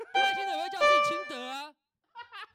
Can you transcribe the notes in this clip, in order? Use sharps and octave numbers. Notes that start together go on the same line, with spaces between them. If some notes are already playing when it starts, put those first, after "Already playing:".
G5
D5